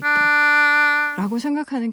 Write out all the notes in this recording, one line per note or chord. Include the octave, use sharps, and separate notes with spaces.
D4